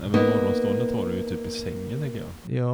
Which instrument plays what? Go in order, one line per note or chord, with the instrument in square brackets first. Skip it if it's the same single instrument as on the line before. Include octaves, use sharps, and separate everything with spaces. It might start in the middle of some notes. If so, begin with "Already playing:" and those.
[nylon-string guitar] A#3 B3 D#4